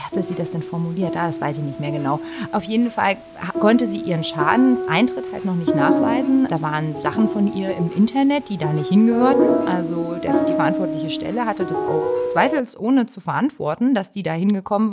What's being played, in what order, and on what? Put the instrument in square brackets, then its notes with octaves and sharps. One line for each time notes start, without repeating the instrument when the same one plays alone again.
[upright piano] E4
F#4
E4
E4
E4
F#4
D#4
C#4
D#4
C#4
E4
G#4
F#4
E4
F#4
F#4
G#4
F#4
A#3
B3
C#4
D#4
E4
C#4
D#4
F#4
G#4
A#4
B4
D#5